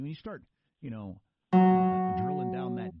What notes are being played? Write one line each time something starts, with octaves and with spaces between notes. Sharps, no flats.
F#3